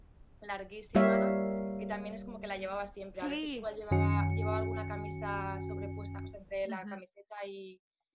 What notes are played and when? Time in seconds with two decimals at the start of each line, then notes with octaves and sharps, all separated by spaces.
0.95 G3 A#3 G4 C#5 E5 F5
3.91 F#2 D#3 C#4 F#4 G#5 C#7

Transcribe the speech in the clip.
larguísima, que también es como que la llevaba siempre. A veces igual llevaba, llevaba alguna camisa sobrepuesta, o sea, entre la camiseta y,